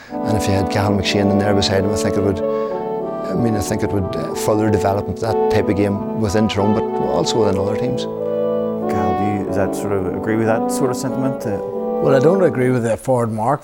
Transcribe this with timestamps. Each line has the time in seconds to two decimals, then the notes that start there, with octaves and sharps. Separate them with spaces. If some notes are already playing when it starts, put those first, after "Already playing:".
0.11 G2 E3 A3 B3 D4
1.08 D4 F#4
1.40 G2 D3 A3
1.72 A4 C#5
2.36 A4 C#5
2.69 E2 D3 F#3 A3 F#4 A4
3.01 E4 G4
3.33 D4 F#4
3.66 F#4 A4
3.97 B2 A3 E4 G4
4.30 F#4 A4
5.26 E2 B2 A3 F#4 A4
5.59 B3
5.91 A3
6.23 B3
6.55 B2 A3 F#4 A4
6.88 F#4 A4
7.20 F#4 A4
7.52 G4 B4
7.84 A2 E3 A3
8.16 B4 D5
8.81 D4 F#4
9.13 F#2 D3 G3
9.46 C#4 E4
10.10 B3 D4
10.42 F#2 C#3 G3 B3
11.07 A3 C#4
11.39 G4 B4
11.71 G2 F#3 A3 G4 B4